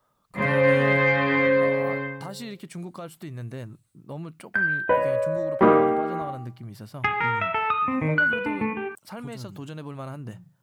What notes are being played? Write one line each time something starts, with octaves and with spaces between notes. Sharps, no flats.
C#3 C5
G6
B4 C#5 D#5
G3 A#3 D#4 G5
G#4
A#4
E5
A4
D#6
C4
D#3
F#6
B4
D4
A3
G4